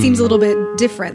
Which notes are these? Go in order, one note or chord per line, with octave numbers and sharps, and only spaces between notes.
G#3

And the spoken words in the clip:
seems a little bit different.